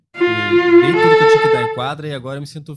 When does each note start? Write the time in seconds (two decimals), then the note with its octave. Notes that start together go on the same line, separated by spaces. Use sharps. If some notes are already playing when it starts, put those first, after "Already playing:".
0.16 F4
0.96 A4